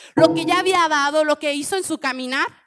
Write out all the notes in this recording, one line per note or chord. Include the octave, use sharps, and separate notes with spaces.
D#4 E4 B4 F5 A5 A#5